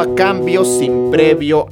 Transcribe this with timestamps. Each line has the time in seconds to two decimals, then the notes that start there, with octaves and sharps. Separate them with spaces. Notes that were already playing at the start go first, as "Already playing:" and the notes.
Already playing: B2
0.58 B2
0.87 B2
1.14 E3